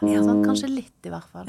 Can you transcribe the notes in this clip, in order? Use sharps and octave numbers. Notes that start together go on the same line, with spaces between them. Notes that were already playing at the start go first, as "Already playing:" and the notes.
G#2